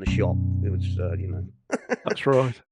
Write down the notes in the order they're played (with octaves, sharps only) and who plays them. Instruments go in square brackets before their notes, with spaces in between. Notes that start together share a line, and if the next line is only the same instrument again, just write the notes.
[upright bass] F#2 B2